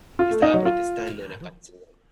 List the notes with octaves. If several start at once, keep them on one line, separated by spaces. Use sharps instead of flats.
F4
A3
D#4
F#3
F4